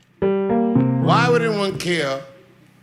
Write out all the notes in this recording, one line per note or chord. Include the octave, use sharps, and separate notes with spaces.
G3
A#3
C3
E3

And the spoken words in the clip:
Why would anyone care